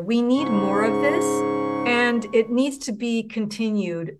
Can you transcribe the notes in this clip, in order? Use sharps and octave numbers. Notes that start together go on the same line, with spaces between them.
G#2 C#3 C#6